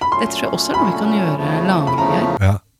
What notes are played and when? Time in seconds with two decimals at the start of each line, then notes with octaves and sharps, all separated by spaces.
0.01 B5
0.12 A#2 F#3 A3 C#4 C6
0.74 A#2 F#3 A3 C#4 B5
1.37 E2 C#3 F3 A3
1.87 B5
1.98 E2 C#3 F3 A3 A#5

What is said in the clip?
Det tror jeg også er noe vi kan gjøre, lage, Geir. Ja.